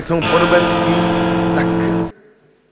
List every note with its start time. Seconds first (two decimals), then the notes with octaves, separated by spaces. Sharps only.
0.23 A2 F3